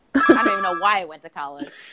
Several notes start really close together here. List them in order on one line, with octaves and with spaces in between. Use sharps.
E6 G#6 D6